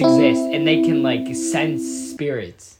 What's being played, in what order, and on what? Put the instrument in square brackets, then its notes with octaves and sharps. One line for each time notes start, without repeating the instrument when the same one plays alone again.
[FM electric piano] C4 E4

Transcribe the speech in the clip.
exist and they can like sense spirits,